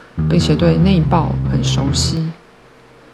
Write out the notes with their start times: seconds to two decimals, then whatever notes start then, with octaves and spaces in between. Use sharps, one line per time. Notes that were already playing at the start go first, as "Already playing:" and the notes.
0.18 D#2 D#3
0.39 D#2
0.61 D#2
0.82 D#2
1.02 C2
1.24 C2
1.45 C2
1.65 C3
1.78 D#3
1.87 E2 E3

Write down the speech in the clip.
并且对内爆很熟悉。